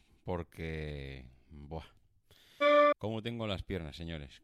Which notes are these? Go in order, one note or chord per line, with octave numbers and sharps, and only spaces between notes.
D4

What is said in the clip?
porque... Buah. ¿Cómo tengo las piernas, señores?